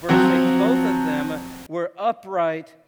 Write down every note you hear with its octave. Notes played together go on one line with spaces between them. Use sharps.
F3 F#3 C4 F#4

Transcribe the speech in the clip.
Verse 6 both of them were upright